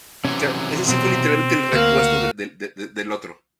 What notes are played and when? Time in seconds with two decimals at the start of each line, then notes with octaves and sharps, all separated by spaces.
0.25 C3 E3 F#3 C#4
0.88 B2 C4
1.73 D2 A#3 F#4 F5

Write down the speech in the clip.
Ese sí fue literalmente el repuesto del otro.